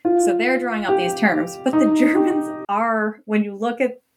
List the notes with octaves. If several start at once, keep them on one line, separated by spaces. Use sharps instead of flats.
F4
G4
D#4
G4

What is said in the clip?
So they're drawing up these terms, but the Germans are, when you look at